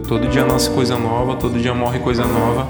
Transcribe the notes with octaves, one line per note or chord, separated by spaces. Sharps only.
D4
B3
A#3 D4
G#3 B3
B3
A#3 D4